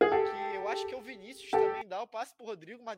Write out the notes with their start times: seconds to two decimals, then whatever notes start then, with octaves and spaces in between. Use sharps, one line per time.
0.01 G#4
0.12 G4 A4
1.53 G4 A4